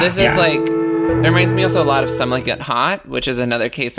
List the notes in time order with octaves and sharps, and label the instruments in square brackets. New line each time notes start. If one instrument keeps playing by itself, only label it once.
[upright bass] D3 F4 [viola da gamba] E3 [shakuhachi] A4
[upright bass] D#2 B2 [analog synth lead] B4